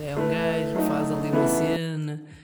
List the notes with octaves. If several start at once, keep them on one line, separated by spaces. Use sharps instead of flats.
A3 E4 B4
F#3 A3 D#4
C#3 E3 B3 E4 A4